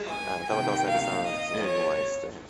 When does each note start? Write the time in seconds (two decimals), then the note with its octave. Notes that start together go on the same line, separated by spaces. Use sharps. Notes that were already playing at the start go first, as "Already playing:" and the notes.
0.09 G#5
0.48 C3 D#3 A#3 D#4 G5
0.88 F5
1.26 D#5
1.66 C#5